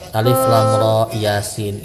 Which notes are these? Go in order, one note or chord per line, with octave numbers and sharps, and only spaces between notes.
C4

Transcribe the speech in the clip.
Alif lam ra yasin.